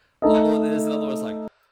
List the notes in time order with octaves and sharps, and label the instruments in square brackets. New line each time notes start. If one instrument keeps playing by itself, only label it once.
[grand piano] A3 D#4 A4 D#5